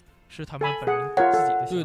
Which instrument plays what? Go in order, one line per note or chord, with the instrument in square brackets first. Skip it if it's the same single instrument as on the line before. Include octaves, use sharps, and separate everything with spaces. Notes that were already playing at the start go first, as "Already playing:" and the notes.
[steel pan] A4 G#5 B5
G#4 F#5
[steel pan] F4 A#4 C#5 [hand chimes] F#5
[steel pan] A4